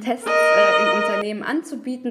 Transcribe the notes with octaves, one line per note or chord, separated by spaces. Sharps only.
A#4 D#5